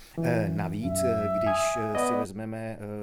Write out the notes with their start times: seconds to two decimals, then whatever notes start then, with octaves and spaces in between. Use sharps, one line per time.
0.18 E3
0.84 F#2 E5
1.46 G#5 D#6 G#6
1.95 B3 D5 D#5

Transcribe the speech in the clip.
Eh, navíc, eh, když eh, si vezmeme